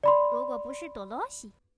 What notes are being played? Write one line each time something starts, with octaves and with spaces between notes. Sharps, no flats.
D5 B5 C6